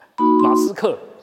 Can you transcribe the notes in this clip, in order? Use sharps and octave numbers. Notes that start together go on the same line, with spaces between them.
A#3 D#4 F#4 B5
C6